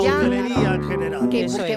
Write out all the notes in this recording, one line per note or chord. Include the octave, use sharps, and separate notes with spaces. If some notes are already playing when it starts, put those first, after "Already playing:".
Already playing: G3
B3
D2
G3
B2